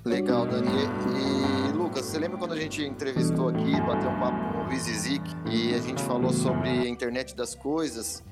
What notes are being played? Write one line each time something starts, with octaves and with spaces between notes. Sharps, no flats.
G3 D4 F#4 C#5
B2
A2
G2
B2
G2
G2
A2
B2 E3 G3 D4 A4
B2
A2
F#2
G2
A2
B2
C#3
A2 C#3 E3 G3 B3 F#4
F#2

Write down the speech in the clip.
Legal, Dani. E, e, Lucas, você lembra quando a gente entrevistou aqui, bateu um papo com o Luiz Izik e a gente falou sobre a internet das coisas?